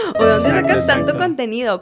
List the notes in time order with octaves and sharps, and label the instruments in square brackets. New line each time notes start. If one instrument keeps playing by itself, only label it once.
[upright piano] D#5
[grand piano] F2 [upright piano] D5
[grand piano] C#3 E3 [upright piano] E5
[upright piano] E5
[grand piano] F2 [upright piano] D#5
[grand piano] C#3 E3 [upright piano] D5